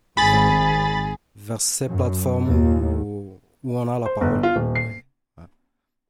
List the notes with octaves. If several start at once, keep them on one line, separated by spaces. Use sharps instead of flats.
G#1 G#4 B5 A6
F#2
D#2
C5
G1
F4
D#1
C7